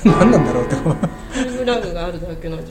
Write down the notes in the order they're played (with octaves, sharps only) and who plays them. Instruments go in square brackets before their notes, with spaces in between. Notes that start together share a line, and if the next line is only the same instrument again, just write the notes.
[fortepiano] A2 D3 E4 F#4 G#4 D6